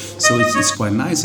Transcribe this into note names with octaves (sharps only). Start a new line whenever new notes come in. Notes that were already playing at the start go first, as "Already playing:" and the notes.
D#5
D#5
C#5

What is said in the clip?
So it's, it's quite nice.